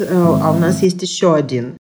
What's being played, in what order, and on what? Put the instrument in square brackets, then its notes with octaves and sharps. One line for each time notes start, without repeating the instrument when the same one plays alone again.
[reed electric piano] G#2 D#3 G#3 C4 E5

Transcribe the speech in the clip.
Э, а у нас есть еще один.